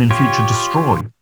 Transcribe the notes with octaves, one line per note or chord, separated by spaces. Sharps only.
F4 G4 C#5